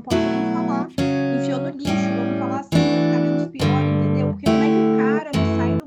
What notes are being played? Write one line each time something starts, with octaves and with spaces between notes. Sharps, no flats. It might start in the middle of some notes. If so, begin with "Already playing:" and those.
B2 F#3 A3 E4
C#3 F#3 C#4
A2 G3 C#4
E3 A3 D4 F#4
G2 D3 G3
D3 A3 E4 G4
F#2 E3 A3